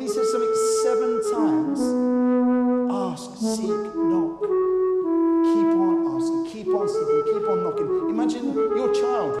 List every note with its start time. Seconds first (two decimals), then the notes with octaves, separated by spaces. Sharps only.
0.06 G#4
0.15 A4
1.23 G#4
1.37 D#4
1.50 D#4
1.64 C#4
1.77 B3
3.40 A3
3.63 F#4
3.67 G#4
3.94 E4
4.41 G#4
4.49 F#4
5.03 E4
6.11 E4
6.66 F#4
6.79 G#4
6.93 A4
7.06 A4
7.27 A4
7.34 G#4
7.41 A4
7.73 G#4
7.87 F#4
8.01 E4
8.14 D#4
8.42 C#4
8.55 A4
8.69 G#4
8.82 G#4